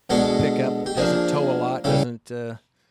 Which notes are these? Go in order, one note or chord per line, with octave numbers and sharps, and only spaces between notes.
B2 G#3 B3 D4 A4
G4
F3 A#3 D4 G#4
C#3 E3 G3 A4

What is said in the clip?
pickup. It doesn't tow a lot, doesn't uh,